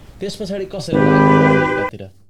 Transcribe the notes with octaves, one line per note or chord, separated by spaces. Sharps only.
G#1 G4 B4